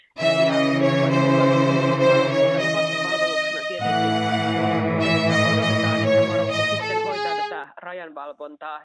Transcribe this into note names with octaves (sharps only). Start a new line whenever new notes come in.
C#3 E3 E5
D#5
C#5
C5
C5
C#5
D#5
A2 E3 F#5
E5
D#5
D#5
C#5
D#5
A4
G#4